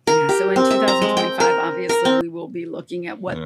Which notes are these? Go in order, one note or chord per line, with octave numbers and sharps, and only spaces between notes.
A#4
G4
C4
E5
A#5
G#3
G5
A#4
A#4
C4